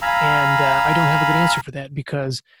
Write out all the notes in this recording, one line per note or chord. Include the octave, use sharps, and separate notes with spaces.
F5 G#5 A#5 B5 E6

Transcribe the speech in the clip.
And uh, I don't have a good answer for that because